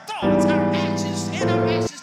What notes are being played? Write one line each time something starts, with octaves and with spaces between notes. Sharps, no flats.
G#2 E3 G3 B3 D5
A2 F3 A#3 C5
C5